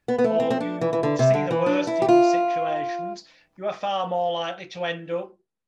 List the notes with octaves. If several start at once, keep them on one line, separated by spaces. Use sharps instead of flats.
B3
B3
A3
C4
C4
D4
E3
E3
D3
C3
D3
E3
D4
E4
G4
F4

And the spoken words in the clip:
or you see the worst in situations, you are far more likely to end up